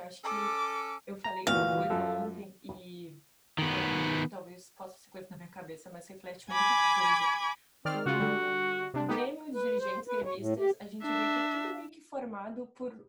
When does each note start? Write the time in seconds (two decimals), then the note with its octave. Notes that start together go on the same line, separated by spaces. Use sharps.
0.24 C#4 A4 D6
1.24 A#5
1.47 D2 A#2 E3 F#4 F5
1.90 F#2 F3 A4
3.58 D#3 B3
6.50 G#5 B5 D6 G#6
7.85 D#3 C4 D5 F6
8.06 C#3 F4 F#4
8.20 D3 G3
8.94 C3 D4
9.08 B3 D#4 G4
9.54 B4
9.80 C5
10.08 B4
10.25 C#5
10.38 A2
10.59 G4
11.03 D4 E5